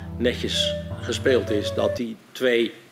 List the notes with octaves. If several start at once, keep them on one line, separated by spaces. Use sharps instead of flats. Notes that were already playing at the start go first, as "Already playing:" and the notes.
Already playing: E2 G2
D5
F#2 A2
E5
C#5
C#5
D5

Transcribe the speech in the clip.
netjes gespeeld is. Dat die twee